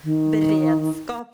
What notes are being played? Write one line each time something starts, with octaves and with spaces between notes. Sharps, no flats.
D#3